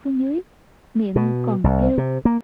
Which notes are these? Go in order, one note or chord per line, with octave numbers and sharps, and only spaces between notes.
B2
C2
C3
A#3